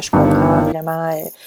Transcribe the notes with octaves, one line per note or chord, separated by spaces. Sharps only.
G1 G2 D#3
D#3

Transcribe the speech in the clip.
je comprends vraiment euh,